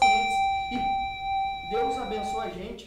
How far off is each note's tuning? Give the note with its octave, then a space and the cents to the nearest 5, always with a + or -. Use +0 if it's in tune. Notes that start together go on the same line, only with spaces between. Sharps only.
G5 -10